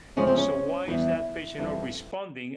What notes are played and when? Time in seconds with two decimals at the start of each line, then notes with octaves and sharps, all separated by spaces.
0.17 E2 C#3 F3 G#3 C#4
0.27 C4
0.37 C#4
0.88 E2 E3 G3 E4
1.58 F2 E3 G3